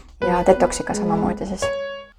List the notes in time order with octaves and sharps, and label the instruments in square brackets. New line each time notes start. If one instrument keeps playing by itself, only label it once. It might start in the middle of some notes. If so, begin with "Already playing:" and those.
[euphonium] F#3 [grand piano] B4
[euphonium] B3
G#3
[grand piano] C#5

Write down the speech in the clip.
ja detoksiga samamoodi siis.